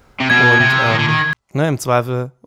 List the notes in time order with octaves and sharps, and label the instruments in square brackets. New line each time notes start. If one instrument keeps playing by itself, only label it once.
[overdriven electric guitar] C3
[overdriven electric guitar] B2 [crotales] G#6
[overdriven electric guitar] C3
D#3
D3
D#3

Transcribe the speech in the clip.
und ähm, ne, im Zweifel